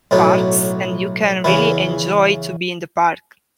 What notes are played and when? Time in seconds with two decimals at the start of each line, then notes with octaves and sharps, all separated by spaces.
0.11 B1 A2 F#3 B3 D#4
1.44 E2 C#3 E3 B3 E4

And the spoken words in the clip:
parks, and you can really enjoy to be in the park